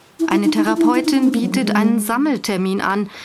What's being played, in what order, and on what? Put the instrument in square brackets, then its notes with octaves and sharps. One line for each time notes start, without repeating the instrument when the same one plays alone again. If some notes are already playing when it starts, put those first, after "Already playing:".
[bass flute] E4
E4
D#4
D#4
E4
E4
D#4
E4
D#4
C#4
C4
A#3
F#3
G3
G#3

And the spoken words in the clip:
Eine Therapeutin bietet einen Sammeltermin an,